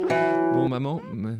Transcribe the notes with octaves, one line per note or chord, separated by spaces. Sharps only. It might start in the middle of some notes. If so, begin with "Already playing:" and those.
Already playing: F#3
E3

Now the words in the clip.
bon, maman,